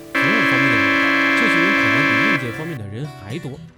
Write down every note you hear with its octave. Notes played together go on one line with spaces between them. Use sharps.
C#4 E4 C5 D5